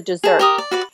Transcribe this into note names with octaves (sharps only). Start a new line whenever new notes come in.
G#4 A5
G4 A#4 D#6
D5
F#4 B4 D5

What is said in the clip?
dessert.